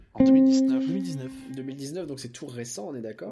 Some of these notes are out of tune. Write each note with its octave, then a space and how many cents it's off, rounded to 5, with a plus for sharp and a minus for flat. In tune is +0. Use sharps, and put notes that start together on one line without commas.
C4 +25